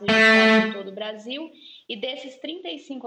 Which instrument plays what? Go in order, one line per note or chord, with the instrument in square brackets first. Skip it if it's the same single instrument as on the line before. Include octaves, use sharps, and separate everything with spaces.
[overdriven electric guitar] A3